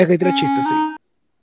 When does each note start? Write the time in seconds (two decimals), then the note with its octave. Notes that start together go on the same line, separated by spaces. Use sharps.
0.22 C#4
0.44 C#4
0.66 D#4